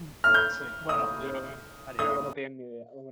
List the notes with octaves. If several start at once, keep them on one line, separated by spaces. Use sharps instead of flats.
F6
G6
D#6
D#6